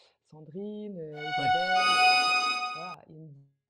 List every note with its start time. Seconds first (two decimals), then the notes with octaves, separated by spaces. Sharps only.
1.19 F#5
1.78 D#6